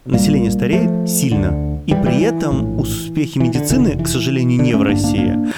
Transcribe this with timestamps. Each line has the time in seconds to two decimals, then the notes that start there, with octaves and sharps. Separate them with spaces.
0.13 A#1 A#2 G3 A#3
0.73 F3 A3
1.32 D2 D3
1.91 E3 G3
2.06 E3 G3
2.21 E3
2.51 A#1 A2
3.40 E3
3.55 D3
3.69 F1 E2 D3 E3
3.80 D3
3.99 E3
4.59 D3
4.74 A3 C#4
4.88 A1 G2 D3 A#3 D4
5.04 A#3 D4
5.18 A#3 D4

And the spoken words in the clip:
Население стареет сильно, и при этом успехи медицины, к сожалению, не в России,